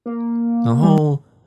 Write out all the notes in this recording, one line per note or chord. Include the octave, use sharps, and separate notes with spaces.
A#3
G3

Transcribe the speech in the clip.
然后